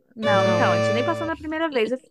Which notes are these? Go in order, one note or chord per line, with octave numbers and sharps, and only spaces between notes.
A2 D5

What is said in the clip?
Não, não, então, a gente nem passou na primeira vez,